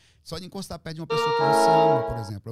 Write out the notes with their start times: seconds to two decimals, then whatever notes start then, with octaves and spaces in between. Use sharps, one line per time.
1.10 A#4 D6
1.40 A3 C#4 E4